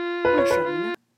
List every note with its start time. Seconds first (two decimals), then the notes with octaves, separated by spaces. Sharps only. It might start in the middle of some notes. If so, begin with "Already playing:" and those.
Already playing: F4
0.25 B4
0.38 C#5
0.51 B4
0.64 F4